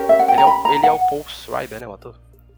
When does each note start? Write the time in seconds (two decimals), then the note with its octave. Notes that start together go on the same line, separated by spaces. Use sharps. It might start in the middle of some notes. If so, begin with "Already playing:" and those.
Already playing: C#4 G4 A#4
0.09 E5
0.19 F#5
0.28 G5
0.38 A#5
0.47 B5
0.65 A#5
0.83 F#5